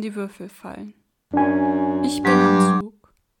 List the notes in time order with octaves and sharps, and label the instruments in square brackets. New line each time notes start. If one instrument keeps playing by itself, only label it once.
[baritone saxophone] F#2 [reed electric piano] D4 G#5
[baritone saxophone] G2 [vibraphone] F#3 D6